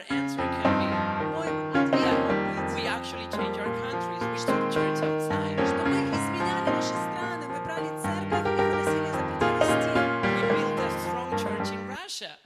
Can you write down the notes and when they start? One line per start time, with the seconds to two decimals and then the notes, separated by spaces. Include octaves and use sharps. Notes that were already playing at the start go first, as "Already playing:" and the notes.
0.10 C#3
0.38 F2
0.65 G2 C4 D#4
0.92 F3
1.20 D#3
1.47 D#3
1.74 C#3 C#4 F4
1.93 C4 D#4
2.02 F2
2.11 A#3 C#4
2.29 D#3 G3 A#3
2.57 F2
2.84 F2
3.12 F2
3.33 G#3
3.38 F3 G3 A#3
3.66 A#2
3.93 F3
4.21 A#2
4.48 D#3 G#3 C4
4.76 D#3
5.03 D#3
5.30 G2
5.58 F2 A#3 C#4
5.85 C#3
6.13 G#2
6.40 F3
6.67 A#2 C4 D#4
6.95 F3
7.21 A#2
7.50 F3
7.77 D#3
8.04 G2
8.32 G2 F4 G#4
8.45 G4 A#4
8.59 G2 G4 A#4
8.73 G4 A#4
8.87 D#3
9.13 F2
9.41 A#2 F4 G#4
9.61 D#4
9.68 A#2 C#4 F4
9.95 A#2 C#4 F4
10.23 A#2 G3 A#3
10.43 A#3
10.50 D#3 G#3
10.77 F2
11.05 F3
11.32 G2 A#3
11.46 G#3
11.60 G2 G3